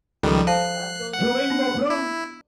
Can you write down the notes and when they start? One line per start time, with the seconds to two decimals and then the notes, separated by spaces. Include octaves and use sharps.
0.23 C#2 D#3 F3 G3 A4
0.47 C5 F5 A5 F#6 C7
1.13 F#5
1.50 B3 D4
1.90 E4